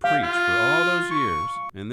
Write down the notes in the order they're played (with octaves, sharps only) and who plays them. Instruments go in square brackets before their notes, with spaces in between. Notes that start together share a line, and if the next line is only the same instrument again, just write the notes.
[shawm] G4 [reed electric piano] F5
[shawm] F4
C#6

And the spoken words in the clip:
preach for all those years and